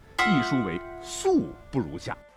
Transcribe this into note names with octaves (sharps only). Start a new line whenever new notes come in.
F4 E5 F#5 D#6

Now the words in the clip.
一书为“素不如相”。